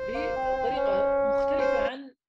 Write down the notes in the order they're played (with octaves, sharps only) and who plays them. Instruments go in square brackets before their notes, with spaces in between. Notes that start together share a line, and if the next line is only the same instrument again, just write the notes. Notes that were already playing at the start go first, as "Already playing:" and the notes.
Already playing: [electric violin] C5
[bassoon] A#3
C4
C4
C#4
[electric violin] C5